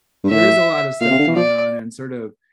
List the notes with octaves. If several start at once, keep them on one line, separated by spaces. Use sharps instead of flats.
G2
A2 E5
A#2 F5
C3
D3
E3
F3 D5